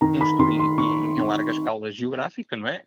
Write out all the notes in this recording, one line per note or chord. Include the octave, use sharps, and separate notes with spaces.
D#3 A#5
B5
D#3 C6
C6
D#3 C#6
D#3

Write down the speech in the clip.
um estudo em, em, em, larga escala geográfica, não é?